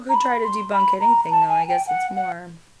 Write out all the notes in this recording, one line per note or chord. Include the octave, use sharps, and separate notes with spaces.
A#5
B5
C6
B5
A#5
A5
G#5
G5
F#5
F#5